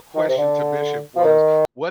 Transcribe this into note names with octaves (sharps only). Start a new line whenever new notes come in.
D#3
C3
D3
F3
D#3